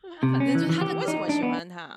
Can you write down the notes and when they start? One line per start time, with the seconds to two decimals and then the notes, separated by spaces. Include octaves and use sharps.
0.23 C3
0.40 C#4
0.55 E3
0.69 E3
0.81 G4
1.08 D#4
1.29 D4
1.43 B3